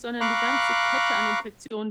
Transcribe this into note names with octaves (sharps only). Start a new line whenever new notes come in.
F5 A#5 B5 C#6 D6 F#6